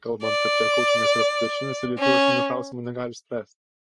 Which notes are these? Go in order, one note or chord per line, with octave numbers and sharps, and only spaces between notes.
D5
C#4